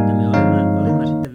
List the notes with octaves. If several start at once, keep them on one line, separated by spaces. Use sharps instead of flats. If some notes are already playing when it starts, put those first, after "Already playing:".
Already playing: G#2 G3 A#3 D#4 F5 G#5
G2 F3 G#3 C4 D#4 C#5 F5
D#3 A#3 D#4